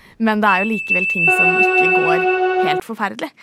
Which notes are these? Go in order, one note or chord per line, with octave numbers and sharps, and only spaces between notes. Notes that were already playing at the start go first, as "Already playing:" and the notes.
E7
F#4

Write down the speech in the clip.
men det er jo likevel ting som ikke går helt forferdelig.